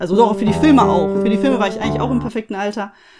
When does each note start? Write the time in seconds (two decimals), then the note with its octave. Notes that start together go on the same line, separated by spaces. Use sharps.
0.12 G3
0.47 E2
0.81 G3
1.15 G3
1.49 A3
1.83 D2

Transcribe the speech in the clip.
Also doch für die Filme auch. Für die Filme war ich eigentlich auch im perfekten Alter.